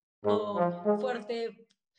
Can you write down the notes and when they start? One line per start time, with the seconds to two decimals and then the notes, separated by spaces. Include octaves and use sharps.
0.25 G#2
0.55 F3
0.84 G#3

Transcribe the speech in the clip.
lo fuerte